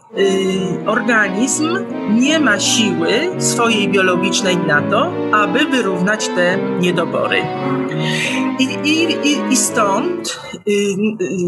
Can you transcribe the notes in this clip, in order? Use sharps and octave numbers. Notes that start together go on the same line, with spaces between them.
F#3 A3 C#4 F4
E3 G3 A#3
C4 D#4 G#4
G#3 C4 D#4 F#4
B2 F#3 A#3
F3 A3 C4 D#4
A#2 F#3 A3 C#4 E4
B3 D4 G4
G3 A#3 D#4
C#3 F#3 A#3 D#4
A#2 G3 B3 D4
F#3 B3 E4
G3 A#3 D4 G4 B4
A2 E3 G#3 C#4
A#3 D4 F#4 A#4
C4 E4 G#4
F#3 A3 D4
B3 E4 A4 C5
C3 D#3 G3
C3 E3 G#3 B3 D#4
A#2 F#3 B3 D#4 F#4
C#3 F#3 A3 C4
D#3 F#3 A#3 D#4
B2 G#3 C4 D#4
A#2 G3 B3 D4
A3 D4 G4 A#4 C#5
G#3 B3 D#4 F#4
A2 E3 A3 C#4 E4